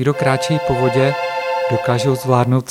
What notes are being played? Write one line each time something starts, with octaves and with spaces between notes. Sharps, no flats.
C5 F5 A5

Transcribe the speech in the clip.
kdo kráčejí po vodě, dokážou zvládnout